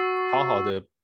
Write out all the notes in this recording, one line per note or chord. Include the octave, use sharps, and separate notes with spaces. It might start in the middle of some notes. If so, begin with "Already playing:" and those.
Already playing: F#4 C#6 E6 A6 C7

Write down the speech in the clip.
好好的